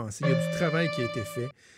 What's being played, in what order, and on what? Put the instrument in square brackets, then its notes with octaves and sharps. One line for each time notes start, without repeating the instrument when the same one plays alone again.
[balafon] E3 [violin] D5